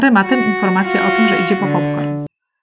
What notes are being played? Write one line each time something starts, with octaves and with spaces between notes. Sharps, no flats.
F#4
F4 F#4
D3